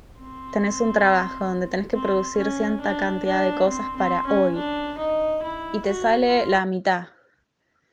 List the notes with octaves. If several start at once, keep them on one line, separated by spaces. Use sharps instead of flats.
C4
C4
C#4
D4
D4
C4
C4
C#4
D4
D#4
E4
F#4
F4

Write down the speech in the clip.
tenés un trabajo donde tenés que producir cierta cantidad de cosas para hoy y te sale la mitad,